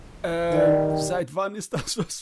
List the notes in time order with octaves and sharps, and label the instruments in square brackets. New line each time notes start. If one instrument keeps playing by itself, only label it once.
[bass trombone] D#3 [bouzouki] E3 G3 G5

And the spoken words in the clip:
Ähm, seit wann ist das was?